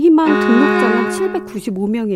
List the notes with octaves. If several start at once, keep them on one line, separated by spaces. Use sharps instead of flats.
G#3 F#4